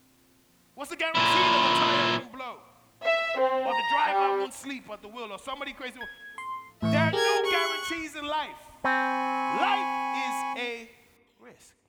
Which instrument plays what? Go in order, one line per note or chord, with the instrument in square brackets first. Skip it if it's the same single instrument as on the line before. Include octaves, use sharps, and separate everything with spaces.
[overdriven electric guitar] A#2 E4
[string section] E5
C4
A#5
G3
[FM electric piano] G#6
C6
[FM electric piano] A2 E3 C#6 [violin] E5
[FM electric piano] G4 G#4 [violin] A#4 G#6
[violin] C#6 F#6
[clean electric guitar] C4 [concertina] G#5 B5 C#6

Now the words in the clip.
What's the guarantee that the tire won't blow? Or the driver won't sleep at the wheel? Or somebody crazy? Will... There are no guarantees in life. Life is a risk.